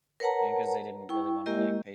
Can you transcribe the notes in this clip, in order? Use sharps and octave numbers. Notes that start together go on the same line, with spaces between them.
A#4 B4 C#5 F#5 A5 A#5
E4 G5 C#6
G#3 A#3 E4 G4 A#4 D#5